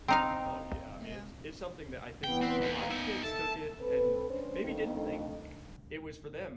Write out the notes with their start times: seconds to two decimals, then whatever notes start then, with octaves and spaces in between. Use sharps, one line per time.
0.08 C4 D#4 F5
2.24 E2 E3 B3 G5
2.41 C4 B4
2.61 D#2
2.76 A#3 B3 G#5
2.90 D#4 E5
3.23 A4 E5 A5
3.79 C4 A4 B4
4.29 C#4 D4 C5
4.63 F2 D#3 A3 D4 D#4